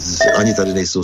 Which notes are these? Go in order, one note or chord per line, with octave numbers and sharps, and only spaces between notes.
E5
D#5